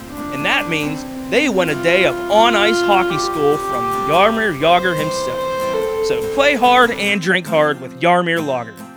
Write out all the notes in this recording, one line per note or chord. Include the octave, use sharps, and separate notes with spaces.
D4
C4
F4
F4
G4
C5
C5
A4